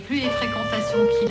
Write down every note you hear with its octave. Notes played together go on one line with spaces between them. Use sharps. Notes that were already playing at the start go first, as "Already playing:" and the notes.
D5
A#4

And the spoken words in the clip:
plus les fréquentations qu'il